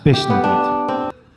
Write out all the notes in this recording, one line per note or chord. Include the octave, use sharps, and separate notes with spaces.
G4
B3
D4
C4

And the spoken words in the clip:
بشنوید.